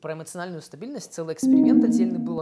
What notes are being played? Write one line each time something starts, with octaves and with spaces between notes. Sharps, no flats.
C4
D#4
B3
A#3